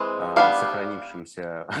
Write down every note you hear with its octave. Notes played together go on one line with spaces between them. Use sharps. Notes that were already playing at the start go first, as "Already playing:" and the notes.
Already playing: E3 G#3 C4
G3 B3 D4 F5